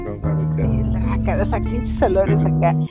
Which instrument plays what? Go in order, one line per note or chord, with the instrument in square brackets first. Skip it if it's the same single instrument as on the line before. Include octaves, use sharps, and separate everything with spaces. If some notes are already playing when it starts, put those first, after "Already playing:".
[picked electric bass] D#2
[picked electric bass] D1 A2 [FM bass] C2
[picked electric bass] D#3 B3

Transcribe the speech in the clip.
No, mames, que- Sí, la- o sea, pinches olores acá.